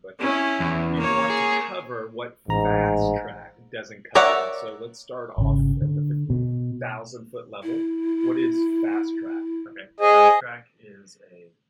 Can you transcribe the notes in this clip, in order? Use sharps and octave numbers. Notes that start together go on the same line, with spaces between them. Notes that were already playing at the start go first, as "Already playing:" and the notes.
C#4 E4
E2
A#3 C#5
G#4
A1 G#2 A#5
A#4 C#5 D5 E5 F#5
G#1 C#3
D3
B2
E4
G#4 C5 D#5